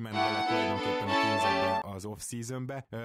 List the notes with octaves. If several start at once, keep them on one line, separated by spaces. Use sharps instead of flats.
A3 E4 G4 F#5
B3 E4 A4
B3 D4 A4
C#4 E4 A4 A5
A3 C#4 G4